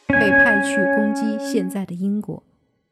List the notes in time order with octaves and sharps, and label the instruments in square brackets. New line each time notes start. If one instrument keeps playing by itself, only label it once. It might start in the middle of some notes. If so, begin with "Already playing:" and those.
[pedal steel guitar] C#4 G#5